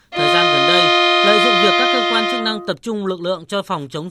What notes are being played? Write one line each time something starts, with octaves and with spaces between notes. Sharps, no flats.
F4 D#5